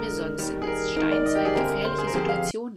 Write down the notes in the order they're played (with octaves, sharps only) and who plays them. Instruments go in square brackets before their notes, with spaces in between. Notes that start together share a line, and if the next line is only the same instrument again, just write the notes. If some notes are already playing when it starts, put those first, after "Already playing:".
Already playing: [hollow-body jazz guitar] D3 G#3 D4 [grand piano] A#4
[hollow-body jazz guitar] D#2 D#3 G3
[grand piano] G#4
A#4
[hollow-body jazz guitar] D#3 G#3 D#4 [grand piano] A#4
[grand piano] D5
D#5
G4
G#4
[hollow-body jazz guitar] D2 D3 G3 C4 [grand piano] A#4
[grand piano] C5
G#4
A#4
[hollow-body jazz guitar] D3 F3 C4 G4 C5 [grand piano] G#4
[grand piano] F5